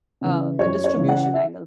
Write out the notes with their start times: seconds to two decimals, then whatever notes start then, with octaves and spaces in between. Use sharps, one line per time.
0.21 C#3 E3
0.59 F#2 C#5
0.84 C#5
0.96 C#3 E3
1.09 F#5
1.34 E5